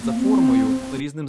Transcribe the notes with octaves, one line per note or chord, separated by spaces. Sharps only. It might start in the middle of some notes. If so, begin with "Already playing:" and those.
A#3
C4